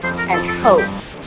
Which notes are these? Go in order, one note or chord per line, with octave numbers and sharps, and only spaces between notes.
F2 F3 C5
A#4
F2 F3 A4
A4
G2 G3 A4
G4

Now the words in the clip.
and hope.